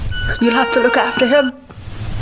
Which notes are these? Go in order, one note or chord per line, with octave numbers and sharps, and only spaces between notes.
F#6
A#4
F#6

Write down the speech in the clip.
you'll have to look after him.